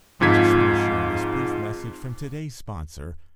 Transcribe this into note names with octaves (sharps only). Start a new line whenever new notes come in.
F2 G#2 F4 G#6 B6